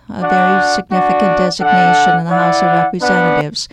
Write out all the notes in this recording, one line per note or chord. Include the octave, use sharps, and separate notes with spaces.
D4 F#4 D5 F#5
D4 F#4 D5 F#5
D4 A4 F#5
E4 D5 F#5
B3 D4 B4 D5 F#5